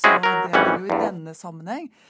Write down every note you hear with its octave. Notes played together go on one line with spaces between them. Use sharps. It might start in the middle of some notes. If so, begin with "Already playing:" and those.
G#3 C4 C#4 E4 F#4 G#4
F#3 A#4
G#1 E3 G3 C#4 F#5
E2 G2